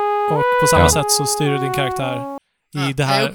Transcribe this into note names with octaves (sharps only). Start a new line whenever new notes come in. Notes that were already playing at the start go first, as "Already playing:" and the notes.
Already playing: G#4
B4
G#4
F#4
C#4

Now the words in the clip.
Och på samma Ja. sätt så styr du din karaktär i Ja, det här...